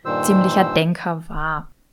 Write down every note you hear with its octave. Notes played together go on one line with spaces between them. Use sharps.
G2 A#2 D#3 C5 E6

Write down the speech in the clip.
ziemlicher Denker war.